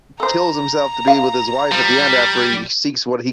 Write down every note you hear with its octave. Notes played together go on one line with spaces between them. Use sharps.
A4 C5 A#5
F5
F3 G3